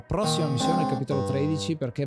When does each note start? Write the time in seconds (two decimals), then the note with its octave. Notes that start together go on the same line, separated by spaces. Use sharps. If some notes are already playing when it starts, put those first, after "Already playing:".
0.23 A#2 D#3
0.60 C#2 C4 D4
1.11 G2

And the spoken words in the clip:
prossima missione, il capitolo 13, perché